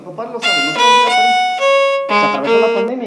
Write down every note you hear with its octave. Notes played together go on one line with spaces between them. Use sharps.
F5
B4
F#5
C#5
G#3
A#3